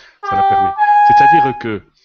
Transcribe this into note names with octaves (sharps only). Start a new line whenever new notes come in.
G4
G#5